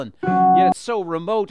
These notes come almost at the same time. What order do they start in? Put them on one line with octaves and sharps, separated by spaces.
F#4 F#3 C#4